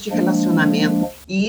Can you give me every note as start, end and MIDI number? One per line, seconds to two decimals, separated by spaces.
0.12 1.02 53
0.12 1.02 56
0.12 1.02 58
0.12 1.02 62